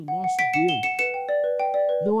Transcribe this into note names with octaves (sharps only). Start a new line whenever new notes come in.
F#5
F#5
F#5 B6 D7
F#5 C#7 E7
F#5 E7 G7
F#5 C#7 E7
B4 C#7 E7
G5
D5
B4
G5
D5
B4